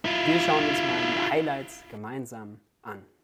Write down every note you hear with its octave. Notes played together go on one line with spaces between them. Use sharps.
E4 F4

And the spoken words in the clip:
Wir schauen uns mal die Highlights gemeinsam an.